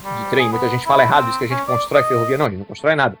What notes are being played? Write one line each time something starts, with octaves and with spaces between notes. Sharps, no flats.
G3
G#4
B3
E4
C4
C#4
D5
D#5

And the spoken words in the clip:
De trem. Muita gente fala errado, diz que a gente constrói ferrovia. Não, a gente não constrói nada.